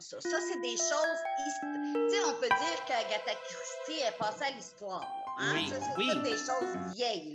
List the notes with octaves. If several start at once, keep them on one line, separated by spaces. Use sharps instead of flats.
F4
E5
G#6
G5
D4
A#4
B4 C5 E5 G5 B5
G5
C6
G4
G2
G#5
E6
D4
A6
F5
F#4
F#2